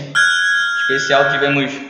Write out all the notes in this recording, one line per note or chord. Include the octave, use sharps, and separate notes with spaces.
F6 F#6 G#6